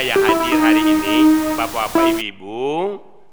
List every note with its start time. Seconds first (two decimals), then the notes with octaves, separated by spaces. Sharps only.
0.16 G4
0.29 E4
0.40 E4
0.52 D#4
1.95 E4